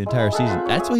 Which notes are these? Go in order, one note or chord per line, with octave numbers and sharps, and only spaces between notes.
G#3 E4
B5
G#4 A4 E5 F#5
C4 F4 B4
C#5
G#4 E5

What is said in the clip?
entire season. That's what